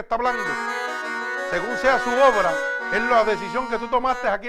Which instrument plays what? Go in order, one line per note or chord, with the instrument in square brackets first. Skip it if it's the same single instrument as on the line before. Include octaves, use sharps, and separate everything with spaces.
[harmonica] B3 [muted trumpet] F#4
[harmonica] B3
A#3
[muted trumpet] G#4
[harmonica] B3
[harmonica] D#4 [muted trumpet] F#4
[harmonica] A#3
B3
C#4
D#4
C#4
B3
B3
[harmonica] C#4 [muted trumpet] C#5
[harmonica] D#4
[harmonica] C#4 [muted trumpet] B4
[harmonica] A#3 [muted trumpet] F#4
[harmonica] B3